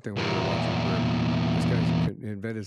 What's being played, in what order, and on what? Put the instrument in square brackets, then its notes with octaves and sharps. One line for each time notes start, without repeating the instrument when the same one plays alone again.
[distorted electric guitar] E2 A#2